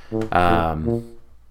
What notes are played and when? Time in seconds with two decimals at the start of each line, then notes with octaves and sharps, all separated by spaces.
0.12 A2
0.48 A2
0.85 A#2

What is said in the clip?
Um,